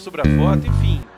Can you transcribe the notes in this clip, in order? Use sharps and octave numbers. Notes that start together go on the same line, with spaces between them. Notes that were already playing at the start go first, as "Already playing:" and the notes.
D2
G1